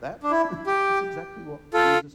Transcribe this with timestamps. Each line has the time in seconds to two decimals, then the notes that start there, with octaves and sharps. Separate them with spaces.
0.23 D4
0.31 E4
0.67 G4
1.74 F4 A4